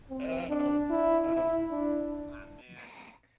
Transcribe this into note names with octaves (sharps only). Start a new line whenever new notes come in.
C4
D4
E4
E4
D4